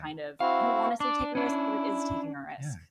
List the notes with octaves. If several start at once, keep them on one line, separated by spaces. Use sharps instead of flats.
C4 E4 F#4 F5
D4 D5 D6
C#4 D4 E4